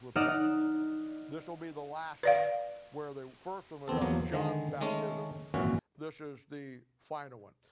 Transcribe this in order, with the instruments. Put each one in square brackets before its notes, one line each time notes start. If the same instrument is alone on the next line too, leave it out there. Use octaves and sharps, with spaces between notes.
[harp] D#4 D5 D#5 F#5 F6 E7
[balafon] B4 D5 F5
[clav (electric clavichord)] E2 B3 C4 A4
E2 F3 F#3 A#3 B3
D3 D#3 G#3
D#3 G#3 A3 C#4
G#1 F#2 A#2 E3 C#4 F#4